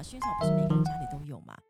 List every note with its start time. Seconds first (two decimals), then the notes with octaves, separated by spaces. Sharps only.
0.22 G#5 C6
0.41 D#3 F#3 A#4 E5
0.70 D#3 F3
0.86 F#5